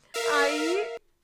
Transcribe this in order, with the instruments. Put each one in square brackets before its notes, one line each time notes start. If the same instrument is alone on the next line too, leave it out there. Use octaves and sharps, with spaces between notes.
[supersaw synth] A#4 E5 F5